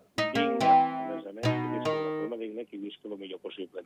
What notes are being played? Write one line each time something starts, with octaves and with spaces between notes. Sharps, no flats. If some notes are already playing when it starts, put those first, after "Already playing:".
D#4
A#3
E3 C4
B2 D#4
D#3